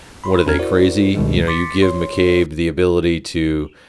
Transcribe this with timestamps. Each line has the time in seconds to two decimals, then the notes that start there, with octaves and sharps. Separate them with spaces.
0.24 B5 C6
0.46 E2 C#4 A4 A#5 F6 G#6
0.59 E4 F#4 A#4 C5 D5
1.15 C#2 B2 D#3 G3 G#3
1.48 C6 D6 A6 B6 C#7
1.82 C#5 C6